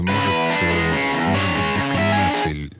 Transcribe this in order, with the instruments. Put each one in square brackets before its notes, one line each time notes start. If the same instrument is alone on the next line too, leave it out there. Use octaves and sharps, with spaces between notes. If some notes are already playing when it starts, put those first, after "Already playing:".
[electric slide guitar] C#3 B4
E2
D4
G#3
C#3
E2
D4 C#5
G#3
C#3
E2 E5
G#5
D4
G#4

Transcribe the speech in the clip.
может, может быть дискриминацией?